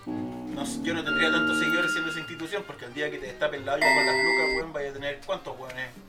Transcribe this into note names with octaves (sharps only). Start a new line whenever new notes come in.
B1
D#1
D#2 F6
F#4
C4 F#4 G4 E5 A5 A#5 B6 C7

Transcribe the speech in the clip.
yo no tendría tantos seguidores siendo esa institución porque el día que te destapen la olla con las lucas, weón, vaya a tener cuántos weones